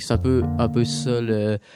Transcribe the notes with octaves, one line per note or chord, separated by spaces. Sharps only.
F2
D3 A#3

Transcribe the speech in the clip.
C'est un peu, un peu ça, le,